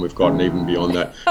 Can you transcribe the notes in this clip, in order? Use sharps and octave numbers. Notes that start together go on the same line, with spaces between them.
C#2 C#3 E3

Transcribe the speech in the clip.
we've got, and even beyond that.